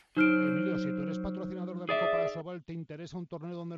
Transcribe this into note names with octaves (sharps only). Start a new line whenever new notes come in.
F#3 D#4 C5 F6 D7
G#4 D5 E5